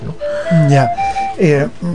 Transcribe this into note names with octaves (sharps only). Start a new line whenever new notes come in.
D5
E5
F5
G5
G5